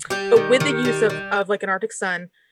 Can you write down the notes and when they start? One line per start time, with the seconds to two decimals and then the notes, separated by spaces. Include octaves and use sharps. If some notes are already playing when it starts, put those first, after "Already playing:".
0.10 G3 G4
0.36 D#3
0.60 D#3
0.85 G3
1.10 G3